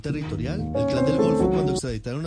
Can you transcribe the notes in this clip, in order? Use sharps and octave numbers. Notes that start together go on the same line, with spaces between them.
D#3
D#2
D#2
D#2
D#2 C#4 C#5
D#2
C4 C5
D#3
A3 A4
D#3
C#2 F#3 F#4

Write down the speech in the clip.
territorial. El clan del Golfo, cuando extraditaron